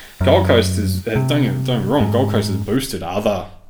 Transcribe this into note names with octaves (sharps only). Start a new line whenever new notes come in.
F#2
C3
G#2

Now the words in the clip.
Gold Coast is has, don't get, don't get me wrong, Gold Coast has boosted other